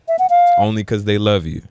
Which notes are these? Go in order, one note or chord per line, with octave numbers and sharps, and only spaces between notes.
E5
F#5
F5